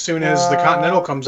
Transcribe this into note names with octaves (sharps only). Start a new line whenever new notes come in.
F3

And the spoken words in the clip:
soon as the Continental comes